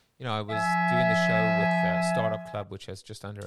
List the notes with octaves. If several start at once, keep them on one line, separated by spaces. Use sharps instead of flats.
F3 E5 G#5